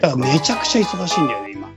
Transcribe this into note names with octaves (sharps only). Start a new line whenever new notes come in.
G#4 D5 A#5
B5
D#4 G#4 D#5 B5
G#4 B4 D5
G#4 D5 D6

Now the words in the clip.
だからめちゃくちゃ忙しいんだよね、今。